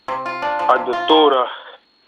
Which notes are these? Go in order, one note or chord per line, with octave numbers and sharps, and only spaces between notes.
C3
F4
D4
F3
C3
F4
F3